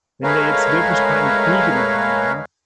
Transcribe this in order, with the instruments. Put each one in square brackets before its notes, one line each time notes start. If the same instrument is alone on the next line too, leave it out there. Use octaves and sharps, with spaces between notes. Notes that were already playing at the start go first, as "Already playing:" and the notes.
[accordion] G#3 A3 A#4 B4 C#5 F5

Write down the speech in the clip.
Wenn wir jetzt wirklich keine Kriege mehr haben, ja?